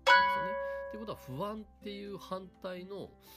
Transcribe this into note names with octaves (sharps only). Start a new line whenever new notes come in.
C#5 B5 F#6